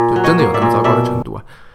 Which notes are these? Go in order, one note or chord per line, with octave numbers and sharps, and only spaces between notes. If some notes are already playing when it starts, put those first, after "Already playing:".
Already playing: A#2
F#3
C#5 D#5
A#3
D5 E5
A#2
B2 D5 E5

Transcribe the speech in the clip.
就真的有那么糟糕的程度啊？